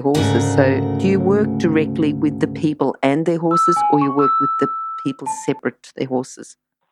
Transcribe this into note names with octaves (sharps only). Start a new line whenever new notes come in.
D2 G#2 C#3 A3 F#4 A#4
E6
G#5
C#6
E6
A5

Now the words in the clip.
horses. So, do you work directly with the people and their horses, or you work with the people separate to their horses?